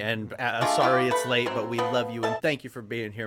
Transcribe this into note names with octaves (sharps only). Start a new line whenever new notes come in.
G#3 A3 D4 F4
G3 E4 F4 G4
A3 B4
F#3 C4
F3 B3
A4 E5 A5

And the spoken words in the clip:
And uh, sorry it's late, but we love you and thank you for being here,